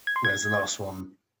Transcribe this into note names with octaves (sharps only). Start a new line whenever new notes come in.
G#6
C6
G#6